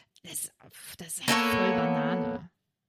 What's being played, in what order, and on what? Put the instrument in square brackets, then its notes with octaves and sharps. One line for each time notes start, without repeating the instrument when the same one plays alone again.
[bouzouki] A#3 B3 A4 C#5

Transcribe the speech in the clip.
das, das ist halt voll Banane.